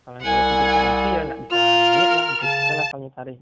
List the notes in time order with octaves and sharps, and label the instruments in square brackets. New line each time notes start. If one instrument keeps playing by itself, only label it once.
[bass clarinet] C2 [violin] F#5 G#5
[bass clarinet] F4 [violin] A#4 F6
[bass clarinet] C#3 [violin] A5